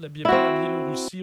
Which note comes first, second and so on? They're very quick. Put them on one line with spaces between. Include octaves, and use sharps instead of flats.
E4 F#4 C4